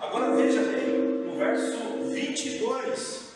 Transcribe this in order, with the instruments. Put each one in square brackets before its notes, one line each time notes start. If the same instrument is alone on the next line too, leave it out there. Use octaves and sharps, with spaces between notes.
[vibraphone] C4 D#4 E4 A#4 C5 C#5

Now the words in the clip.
Agora veja bem, no verso 22.